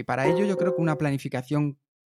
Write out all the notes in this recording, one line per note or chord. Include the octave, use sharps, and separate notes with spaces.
F#4 C5 A#5
F#4 C5